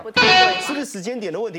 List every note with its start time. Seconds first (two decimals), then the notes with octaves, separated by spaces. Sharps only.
0.17 B4
0.22 A3
0.27 F#4